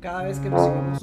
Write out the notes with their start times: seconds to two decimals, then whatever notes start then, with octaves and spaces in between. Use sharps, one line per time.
0.19 C#3
0.52 F2